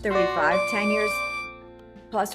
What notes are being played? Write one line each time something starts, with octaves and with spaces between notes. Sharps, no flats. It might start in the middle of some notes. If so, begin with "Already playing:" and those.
F#4 D5 C6
D6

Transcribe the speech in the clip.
35 10 years plus